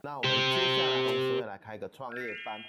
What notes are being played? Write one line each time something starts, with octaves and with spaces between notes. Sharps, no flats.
G4 C5